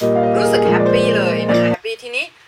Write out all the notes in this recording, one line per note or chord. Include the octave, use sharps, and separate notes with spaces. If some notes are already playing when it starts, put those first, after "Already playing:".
Already playing: A#2 G3 A#3 D#5
F5
D#5
G#4
A#4
G#4
A#2 F3 G#3 A#4
D5
C5
A#2 F3 A#3 D5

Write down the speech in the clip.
รู้สึก happy เลยนะคะ happy ทีนี้